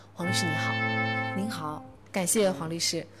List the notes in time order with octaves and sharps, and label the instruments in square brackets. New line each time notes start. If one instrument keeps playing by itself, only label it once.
[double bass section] A2 [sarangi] C4 [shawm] A4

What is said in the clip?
黄律师你好，您好，感谢黄律师。